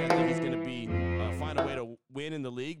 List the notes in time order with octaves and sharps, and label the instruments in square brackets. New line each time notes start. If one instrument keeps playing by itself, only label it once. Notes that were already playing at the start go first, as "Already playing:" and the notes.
Already playing: [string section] E3
[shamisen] F3
[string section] F2 F3
[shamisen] E3